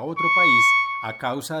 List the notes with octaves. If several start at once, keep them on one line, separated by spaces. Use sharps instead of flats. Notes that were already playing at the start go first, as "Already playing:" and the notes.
C#6